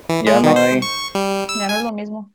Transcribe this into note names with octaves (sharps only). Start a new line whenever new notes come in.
E3
G#3
D#3
C5
C#6
G3
E6
G#5